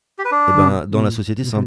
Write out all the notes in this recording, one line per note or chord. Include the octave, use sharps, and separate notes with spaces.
G4
B4
D4